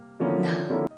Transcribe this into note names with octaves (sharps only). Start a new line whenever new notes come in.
D3 F3 A#3 C#4 E4
D3 F3 A#3 C#4 E4